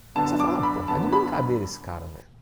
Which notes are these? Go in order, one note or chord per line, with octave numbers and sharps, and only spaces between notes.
F#2 D3 B3 A5
D6
B5
F#2 D3 B3 A5
B5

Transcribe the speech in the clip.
Você não, pô, tá de brincadeira esse cara, velho.